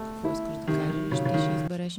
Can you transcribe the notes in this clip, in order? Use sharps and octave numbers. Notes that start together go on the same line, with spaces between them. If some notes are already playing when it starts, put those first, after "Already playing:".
Already playing: A3
E4
C3 D#3
D#3
C#3 F#3
C#3
D#3